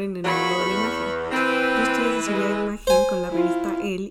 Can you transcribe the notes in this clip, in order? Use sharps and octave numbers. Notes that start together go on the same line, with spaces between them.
E2 A#2 F#3 B5 C#6
E2
E3 C4 B4
G#3
C5 G#5
E4 F4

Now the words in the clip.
en el mundo de la imagen. Yo estudié asesoría de imagen con la revista El